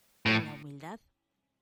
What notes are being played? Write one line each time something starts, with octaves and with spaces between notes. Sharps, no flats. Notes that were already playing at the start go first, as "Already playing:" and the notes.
A2